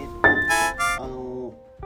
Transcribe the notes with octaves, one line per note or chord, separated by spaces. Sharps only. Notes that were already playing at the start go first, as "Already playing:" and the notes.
A6
E4 A4 G#5
F5 D6